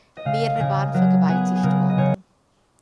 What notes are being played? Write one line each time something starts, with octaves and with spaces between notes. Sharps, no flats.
D#5
C#3 F5
C#3 G#4 A#4
F#3 A#4
B3 G#4
G#4
C#3 A#4
D#5
C#3 C#5